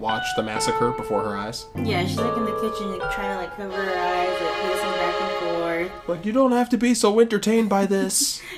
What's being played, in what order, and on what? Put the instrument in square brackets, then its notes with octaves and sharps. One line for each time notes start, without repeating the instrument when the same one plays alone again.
[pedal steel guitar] F#5
A4
[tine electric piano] G2 D#3 C4 F4
G#4 A4 B4 C#5 D#5 D6
B4 G5 F6
G#5
[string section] F4 G#4 C#5 D#5